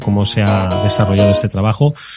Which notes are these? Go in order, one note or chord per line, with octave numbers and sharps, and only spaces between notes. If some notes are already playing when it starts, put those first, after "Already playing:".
A#2
A#2 A3 B3 C#4 D4 F4
D#3 E4 F#4
G#3 B3 D#4 F4 D5 D#5